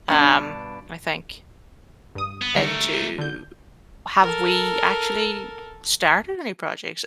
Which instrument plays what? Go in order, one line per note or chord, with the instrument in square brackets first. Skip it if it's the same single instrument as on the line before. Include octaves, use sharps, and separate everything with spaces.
[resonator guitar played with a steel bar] G2 B2 D4
[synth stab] G2 D#6
[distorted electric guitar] B3
[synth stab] D3 G3 C#7 [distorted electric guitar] A3 A#4
[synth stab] D3 G6
[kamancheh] A4 A#4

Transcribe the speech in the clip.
Um, I think into have we actually started any projects?